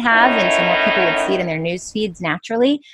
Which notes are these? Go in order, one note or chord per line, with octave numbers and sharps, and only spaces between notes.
D#3 F#3 A3 C#4 D#4 E4